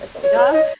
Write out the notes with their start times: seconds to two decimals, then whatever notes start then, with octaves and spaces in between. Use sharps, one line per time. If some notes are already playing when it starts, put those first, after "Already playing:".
0.23 C#5
0.52 D#5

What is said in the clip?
Liksom. Så, Ja.